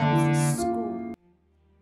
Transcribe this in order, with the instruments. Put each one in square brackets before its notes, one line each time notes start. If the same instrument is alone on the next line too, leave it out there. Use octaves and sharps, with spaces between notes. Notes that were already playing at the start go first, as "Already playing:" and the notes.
Already playing: [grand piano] F2 A#3 [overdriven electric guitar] D3
[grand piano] E3
F4